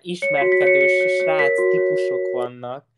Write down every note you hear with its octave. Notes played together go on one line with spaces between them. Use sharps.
C#5 C#7
F#4 B6
B6
C#5
C#7
C#5 C#7
C#5
C#5
A#4 B6
F#4
C#5